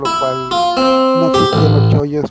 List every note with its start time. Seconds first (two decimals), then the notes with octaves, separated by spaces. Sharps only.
0.05 E4
0.51 F4
0.77 C4
1.34 G4
1.53 A1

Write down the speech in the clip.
lo cual no existían los chollos